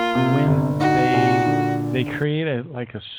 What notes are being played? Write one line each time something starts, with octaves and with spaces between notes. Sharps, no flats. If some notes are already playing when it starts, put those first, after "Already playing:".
Already playing: A#3 F4
C3
G1
D#4 F#4
A#2
D3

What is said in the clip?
when they they create a like a